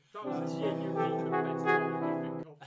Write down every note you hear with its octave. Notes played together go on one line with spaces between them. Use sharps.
C3 E3 C4 D4
C#4 D#4
G4 A4
F#4 G#4
F#4 G#4
D4 E4